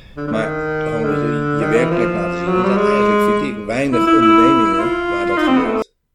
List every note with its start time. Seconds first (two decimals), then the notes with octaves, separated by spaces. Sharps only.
0.17 D3
0.27 D3
0.32 D#3
1.05 D3
1.61 D#3
1.76 E3
1.91 F3
2.48 F#3
2.64 G3
2.77 G#3
3.93 E4
4.07 E4
4.22 E4
4.74 E4
4.80 F4
5.38 D#4
5.48 C4
5.57 B3
5.66 A3